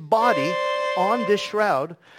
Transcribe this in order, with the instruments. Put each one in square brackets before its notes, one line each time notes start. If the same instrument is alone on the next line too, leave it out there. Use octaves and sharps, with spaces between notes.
[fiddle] C5 D5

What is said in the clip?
body on this shroud.